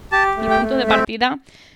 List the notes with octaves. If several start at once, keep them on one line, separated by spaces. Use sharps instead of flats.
G4 A5
A3
G5
A3
C4 E5